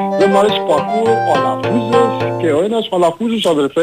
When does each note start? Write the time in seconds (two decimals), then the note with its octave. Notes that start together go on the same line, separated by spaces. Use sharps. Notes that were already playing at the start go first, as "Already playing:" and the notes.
Already playing: G3
0.10 D5
0.21 G4
0.30 C5
0.43 C5
0.49 G3 A#4
0.68 C5
0.78 G3
0.87 F5
1.06 A#2 G5
1.35 C4
1.63 A#2 A5
1.93 C4
2.20 A#2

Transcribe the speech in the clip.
Δεν μου αρέσει που ακούω ο Αλαφούζος και ο ένας ο Αλαφούζος αδερφέ.